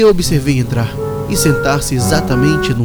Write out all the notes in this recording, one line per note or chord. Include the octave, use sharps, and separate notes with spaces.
D2 C3
G1 C#3
A4
A#4
F#2 G3 F#5
D2 G3 F#4